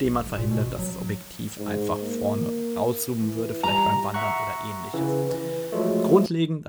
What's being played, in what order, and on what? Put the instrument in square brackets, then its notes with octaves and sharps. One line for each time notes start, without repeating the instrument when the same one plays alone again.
[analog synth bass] B1
F1
A#2
B2
A1
F#3
[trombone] G#2
A#3
E3
[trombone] G3 [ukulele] A#5
[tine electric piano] E5 F#5 A#5 C#6 F#6
C#3 E3
E3
F3 F#3 G#3 A3